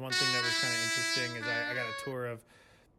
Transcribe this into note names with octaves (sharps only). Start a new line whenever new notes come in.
F#4
E4
D4
C#5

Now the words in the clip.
One thing that was kind of interesting is I, I got a tour of